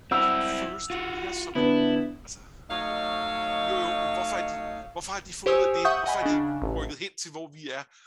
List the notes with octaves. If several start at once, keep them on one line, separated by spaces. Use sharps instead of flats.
C4 E4 F#5 E6 F7
F4 F#4
D3 B3 D4 E4
F#3 A3 D#4 C#5 D#5 F5
G4 C5 C#5 G#5 D#6 E6
E5 F#5 C#6 D#6 G6
D#5 F#5 G#5 B5
C#3 D4
A1